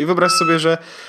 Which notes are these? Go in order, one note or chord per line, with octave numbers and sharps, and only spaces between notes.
E6